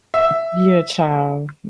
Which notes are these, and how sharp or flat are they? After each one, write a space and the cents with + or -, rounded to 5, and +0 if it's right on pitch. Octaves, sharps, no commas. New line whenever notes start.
E5 +0